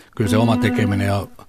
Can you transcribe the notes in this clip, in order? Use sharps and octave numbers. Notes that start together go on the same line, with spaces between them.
B3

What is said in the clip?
kyllä se oma tekeminen ja